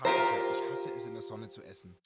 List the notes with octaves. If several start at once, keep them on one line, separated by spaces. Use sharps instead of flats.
F4 G4 A#4 C5